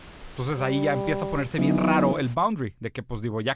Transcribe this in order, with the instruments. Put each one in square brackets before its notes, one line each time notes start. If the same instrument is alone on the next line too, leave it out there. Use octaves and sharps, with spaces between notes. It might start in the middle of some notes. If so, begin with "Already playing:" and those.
[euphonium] G3
[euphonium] E3 [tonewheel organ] F#3 B3 D#4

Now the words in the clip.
Entonces ahí ya empieza a ponerse bien raro el boundary de que, pues digo, ya